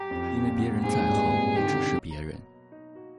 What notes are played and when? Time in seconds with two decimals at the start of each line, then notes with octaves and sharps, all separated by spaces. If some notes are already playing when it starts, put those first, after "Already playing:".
Already playing: G4
0.11 F2
0.47 A#2
0.83 G#2 G#4
0.99 G#2
1.08 G2
1.32 A#2
1.56 D#3 G4
1.65 D3
1.74 C3
1.83 D3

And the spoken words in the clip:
因为别人再好也只是别人。